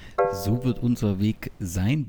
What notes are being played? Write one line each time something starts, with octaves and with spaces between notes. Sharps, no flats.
G4 B4 D5 F5 A5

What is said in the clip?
So wird unser Weg sein.